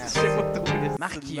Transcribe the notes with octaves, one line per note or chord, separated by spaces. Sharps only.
D#3 G3 A4 C5 D#5 C6
D3 F3 G3 G#3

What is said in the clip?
Je sais pas trop. Marc style.